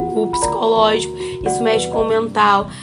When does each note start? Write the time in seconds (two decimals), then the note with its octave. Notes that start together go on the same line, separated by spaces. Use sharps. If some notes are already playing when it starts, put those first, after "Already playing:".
Already playing: F4 F#4 G#4 F#5
0.16 F4
0.33 B5
0.42 A#4 D5 A#5
0.68 A#4
0.94 F#4
1.20 F#4
1.46 F#4 D5 F#5
1.72 B4
1.93 D#5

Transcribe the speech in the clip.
o psicológico, isso mexe com o mental.